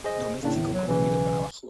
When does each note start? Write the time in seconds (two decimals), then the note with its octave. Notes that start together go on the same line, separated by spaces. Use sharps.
0.04 G#4 C5 D#5
0.43 A2 C#3 A#3 D4
0.55 E2
0.73 F#3
0.88 B1 C#3 E3